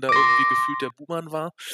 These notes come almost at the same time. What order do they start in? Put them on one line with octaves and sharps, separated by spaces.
D6 A#6 C6